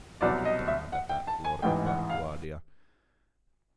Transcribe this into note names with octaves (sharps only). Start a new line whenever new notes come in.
C2 B2 F#3 D5
D#5
E5
F#5
G5
A5
G#5
A1 G#2 E3 G5
F#5
F5